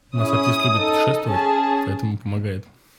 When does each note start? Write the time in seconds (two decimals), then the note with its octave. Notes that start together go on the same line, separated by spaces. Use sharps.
0.18 C#4 E4 G#4 D#6
0.73 D#4 A4
1.28 C#4 G#4 A5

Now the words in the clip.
У нас артист любит путешествовать, поэтому помогает.